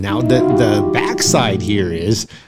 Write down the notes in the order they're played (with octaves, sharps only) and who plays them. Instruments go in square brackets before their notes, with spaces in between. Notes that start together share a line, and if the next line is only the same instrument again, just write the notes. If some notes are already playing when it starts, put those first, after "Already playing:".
[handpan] D#4
E4
F4
F#4
D#3 F#3 A#3 G4
A#2 F3 A3